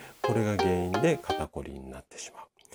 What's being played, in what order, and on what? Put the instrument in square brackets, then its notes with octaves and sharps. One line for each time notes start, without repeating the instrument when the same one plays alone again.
[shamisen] G#4 C5
G4 A#4
F4 G#4
D#4 G4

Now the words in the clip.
これが原因で肩こりになってしまう。